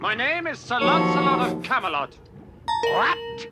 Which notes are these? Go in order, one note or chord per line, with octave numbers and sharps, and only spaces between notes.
D#2 F3 F#3 A4 C#5
A5 A#5
A#4 F#7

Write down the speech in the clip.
My name is Sir Lancelot of Camelot. What